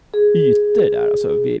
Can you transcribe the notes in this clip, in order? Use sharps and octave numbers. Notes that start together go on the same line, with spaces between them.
G#4